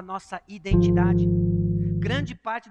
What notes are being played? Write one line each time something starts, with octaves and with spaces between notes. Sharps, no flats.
G#1 F3